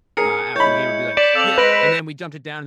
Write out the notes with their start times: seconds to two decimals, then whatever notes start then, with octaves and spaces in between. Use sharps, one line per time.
0.17 G#4 A#4 C#7
0.56 G#3 E4 C#5 B5 G6
1.17 D5 B6 E7 F#7
1.35 C4 A4 F5 E6 F7 F#7
1.58 G#3 B4 C5 F#6 A#6 D7